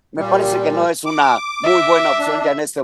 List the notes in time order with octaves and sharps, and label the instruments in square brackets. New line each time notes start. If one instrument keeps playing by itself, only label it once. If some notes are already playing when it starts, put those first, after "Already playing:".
[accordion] A#2 G3
D6
[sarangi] E5
[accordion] D4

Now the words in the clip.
me parece que no es una muy buena opción ya en este